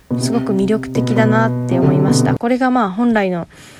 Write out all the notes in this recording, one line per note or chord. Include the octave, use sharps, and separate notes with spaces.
B2
C3
B2
B2
C3
D3
C3
B2